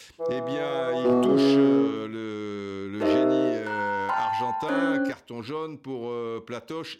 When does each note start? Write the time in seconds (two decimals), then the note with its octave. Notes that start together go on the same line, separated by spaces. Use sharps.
0.20 E3
1.04 B2
1.28 C#3
3.00 D#4 G4 A#4 C5 D#5 E5
3.67 A#5 F#6
4.09 G5 A5 B5 C6 F6
4.69 C#4 D4 C5 C#5 F#6